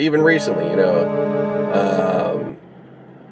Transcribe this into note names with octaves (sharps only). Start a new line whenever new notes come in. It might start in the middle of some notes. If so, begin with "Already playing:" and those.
D3 G#3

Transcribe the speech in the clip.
Even recently, you know. Um,